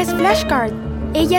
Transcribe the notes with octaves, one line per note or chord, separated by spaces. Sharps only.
F4
C#5
D#5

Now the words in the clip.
es Flashcard. Ella